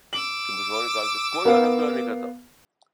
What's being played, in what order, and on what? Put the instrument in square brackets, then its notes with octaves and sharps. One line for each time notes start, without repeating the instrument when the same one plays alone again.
[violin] D6 E6 [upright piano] F#7
[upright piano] B3 F5 [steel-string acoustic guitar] A#4